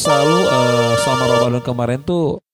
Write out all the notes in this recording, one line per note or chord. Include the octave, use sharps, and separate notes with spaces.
A#4 D5